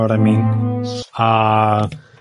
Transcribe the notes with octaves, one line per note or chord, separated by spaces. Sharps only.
A2 C4
B3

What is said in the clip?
what I mean. Uh,